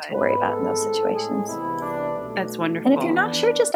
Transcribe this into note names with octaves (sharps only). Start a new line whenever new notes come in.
G#1 G#2 G#3 B3 B4
A4
A2 G#3 C4
G#4
C2 C3 E3 B3 E4
D4
B1 B2 A3
F2 E3 B3
D4